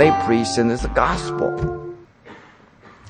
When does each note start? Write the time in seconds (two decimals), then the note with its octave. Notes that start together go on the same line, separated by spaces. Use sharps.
0.03 F#2 G4
0.79 G#1
1.12 D3 F4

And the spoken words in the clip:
they preached, and it's the gospel.